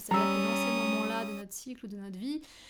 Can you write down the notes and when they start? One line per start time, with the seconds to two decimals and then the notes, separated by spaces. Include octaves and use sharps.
0.11 G3 C#4 A#5 D#6 E6